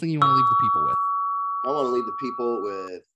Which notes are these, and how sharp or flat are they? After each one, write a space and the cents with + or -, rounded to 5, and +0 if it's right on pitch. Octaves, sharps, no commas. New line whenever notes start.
C#6 +35 E6 +0